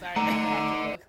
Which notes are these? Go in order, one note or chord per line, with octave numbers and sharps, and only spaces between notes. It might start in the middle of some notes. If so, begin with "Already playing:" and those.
A3 D#4 D5 F#5 A#5